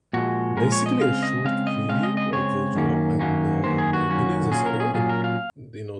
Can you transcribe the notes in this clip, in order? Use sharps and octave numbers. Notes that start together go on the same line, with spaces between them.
A#2 F3 G#3 F#4
A#2 F3 G#3 A#4
C#5
D#5
C#3 G#3 C4 F5
D#5
C#3 G#3 C4 F5
D#5
C#3 G#3 C4 F5
D#5
D#5
C#3 G#3 C4 C#5
F#2 D#3 F#3 A#3 C#4
F#2 D#3 F#3 A#3 C#4
F#2 D#3 F#3 A#3 C#4 C5
G#4
F#4
F#2 D#3 F#3 A#3 C#4
A#2 F#3 C#4 F4 G#4
A#4
G#4
A#2 F#3 C#4 F4 G#4
A#4
F5